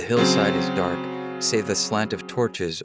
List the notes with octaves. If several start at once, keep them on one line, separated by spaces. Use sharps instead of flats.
C#3 F#3 C4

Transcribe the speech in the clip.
hillside is dark, save the slant of torches